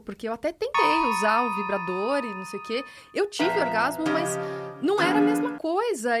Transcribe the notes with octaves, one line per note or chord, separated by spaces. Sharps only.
A#5 B5 C#6 D#6 A6 D#7
A#2 F3 C4 B4 E5 A#5
C#3 F3 C#4 G4 D#5
F3 A#3 B3 D4 G#4 B4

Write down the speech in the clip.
porque eu até tentei usar o vibrador e não sei o quê. Eu tive orgasmo, mas não era a mesma coisa.